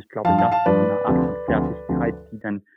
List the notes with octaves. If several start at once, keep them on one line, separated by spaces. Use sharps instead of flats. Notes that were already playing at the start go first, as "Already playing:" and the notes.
G2 F3 F5 A5
F5 A5
F5 A5
G2 F3 B4 D5
D2 C3 F3
D2 C3 F3
D2 C3 F3